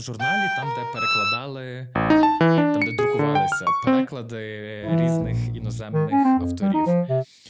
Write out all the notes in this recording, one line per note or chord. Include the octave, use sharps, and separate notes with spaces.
G5
A#4
E6
A1
D#4
A5
E3
D4
C#7
G#4
D3
G5
F6
C#6
C4
E3
A#1
D#3
C#4
C4
F2
G3
D#4
F3
C3